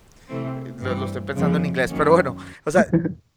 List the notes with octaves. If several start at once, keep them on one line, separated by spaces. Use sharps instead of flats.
C3 E3 A3 C4
G2 E3 G3 C4
F2 C#3 F3 G#3 B3
F#2 D#3 F#3 A#3 C#4